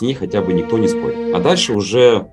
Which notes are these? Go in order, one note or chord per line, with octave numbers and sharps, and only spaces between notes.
A#3 A#4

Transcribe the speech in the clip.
ней хотя бы никто не спорит. А дальше уже